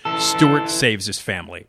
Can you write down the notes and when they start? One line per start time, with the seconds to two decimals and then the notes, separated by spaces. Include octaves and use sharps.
0.05 E3 A4
0.35 E3
0.65 E3